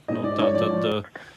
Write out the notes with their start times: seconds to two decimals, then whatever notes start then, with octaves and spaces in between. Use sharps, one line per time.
0.08 G#2 D#5
0.24 G#2 D5
0.39 G#2 C#5
0.54 F3 D5
0.70 F3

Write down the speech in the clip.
Nu, tā tad uh,